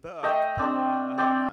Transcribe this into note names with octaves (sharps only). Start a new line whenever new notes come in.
A3 D#5 G5
C4 D4
C4 D5 G5